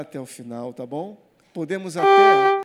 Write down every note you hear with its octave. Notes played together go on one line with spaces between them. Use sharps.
G4